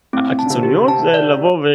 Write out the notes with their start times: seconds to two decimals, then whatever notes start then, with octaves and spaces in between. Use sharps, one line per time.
0.13 A2 C4
0.39 A5
0.46 D3
0.50 C3
0.63 G4
0.88 A5
1.14 D5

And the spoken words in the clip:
הקיצוניות זה לבוא